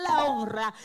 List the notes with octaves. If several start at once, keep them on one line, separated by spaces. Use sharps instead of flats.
A#5
A5
G#5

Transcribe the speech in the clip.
la honra